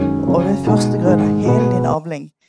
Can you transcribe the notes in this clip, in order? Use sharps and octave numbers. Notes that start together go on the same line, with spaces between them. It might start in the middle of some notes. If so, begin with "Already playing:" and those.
Already playing: F#2 D#3 G#3 C#4
C#3 F#3 C#4
B2 G#3 D#4 F#4
G#2 D#3 G#3
B2 G#3 B3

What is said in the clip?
og ved første grønn av hele din avling,